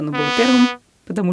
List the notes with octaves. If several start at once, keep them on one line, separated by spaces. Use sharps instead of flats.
B3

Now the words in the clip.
оно было первым, потому